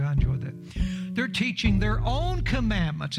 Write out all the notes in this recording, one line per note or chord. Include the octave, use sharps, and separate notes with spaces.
F2 D3
F3 F#3
E1 A1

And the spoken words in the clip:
I enjoyed that. They're teaching their own commandments.